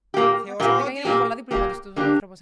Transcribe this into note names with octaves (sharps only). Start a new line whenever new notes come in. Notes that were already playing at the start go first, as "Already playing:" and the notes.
A#2 A#3 G4
A#2 A#3 G4
A#2 A#3 G4
A#2 A#3 G4
D3 A#3 D4 G4